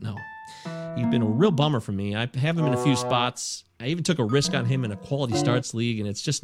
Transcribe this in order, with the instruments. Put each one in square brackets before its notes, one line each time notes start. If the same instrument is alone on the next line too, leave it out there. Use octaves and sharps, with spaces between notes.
[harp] A5
E3
A#3
[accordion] B2
[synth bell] D#6
F3 F#3
[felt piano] D3 F4 [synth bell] C#5 F5 F#5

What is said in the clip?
No, he's been a real bummer for me. I have him in a few spots. I even took a risk on him in a quality starts league, and it's just